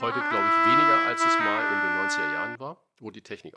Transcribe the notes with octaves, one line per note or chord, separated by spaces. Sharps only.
C4
C#4
D4
E4
E4
D#4
D4